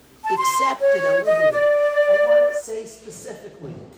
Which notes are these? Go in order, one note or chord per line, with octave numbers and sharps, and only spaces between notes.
A5
C6
C#5
D#5
D5